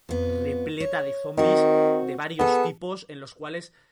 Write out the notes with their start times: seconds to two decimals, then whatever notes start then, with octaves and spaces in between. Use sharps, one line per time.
0.09 F2 B3
0.80 C#5
1.37 D#3 C4 F#4
2.39 B3 G#4 A4